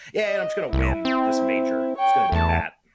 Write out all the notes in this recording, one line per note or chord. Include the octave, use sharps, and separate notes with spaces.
D#5
C2 E4
C4
C#5 G5
E2 A3 A5